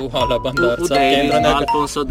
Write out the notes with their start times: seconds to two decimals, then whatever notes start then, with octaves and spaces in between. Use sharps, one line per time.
0.21 B5
0.57 F6
0.95 F5
1.32 F5
1.68 A#5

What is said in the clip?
ու Ալաբան դարձավ կենտրոնական Ալֆոնսո